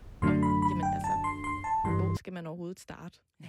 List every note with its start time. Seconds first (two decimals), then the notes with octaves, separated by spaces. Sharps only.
0.22 F#2 D3 F#3 A3 D4 C6
0.43 B5
0.62 B5
0.83 G5
1.04 A5
1.24 C6
1.44 C6
1.64 A5
1.84 G2 E3 G3 C6